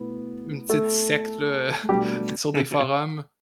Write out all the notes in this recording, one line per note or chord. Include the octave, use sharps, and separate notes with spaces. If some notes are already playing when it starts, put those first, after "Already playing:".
Already playing: B2 A3 B3 E4
A3 A4
B2 G3 A3 D4 F#4 G4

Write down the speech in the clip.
une petite secte sur des forums.